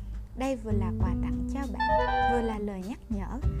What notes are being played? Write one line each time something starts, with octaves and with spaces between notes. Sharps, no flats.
A5
D#5
B4
G5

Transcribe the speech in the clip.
Đây vừa là quà tặng cho bạn, vừa là lời nhắc nhở